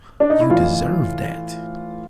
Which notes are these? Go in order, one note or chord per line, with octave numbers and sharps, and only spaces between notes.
D4
D#4
E4
A2 E3 F4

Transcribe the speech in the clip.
You deserve that.